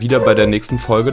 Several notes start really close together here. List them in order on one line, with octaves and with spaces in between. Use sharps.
C#5 A#4 C5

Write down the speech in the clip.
wieder bei der nächsten Folge